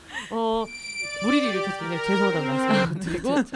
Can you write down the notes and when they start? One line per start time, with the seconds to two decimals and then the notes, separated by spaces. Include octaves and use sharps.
0.60 D7
1.01 D5
1.42 G4
1.78 A#4
2.26 C4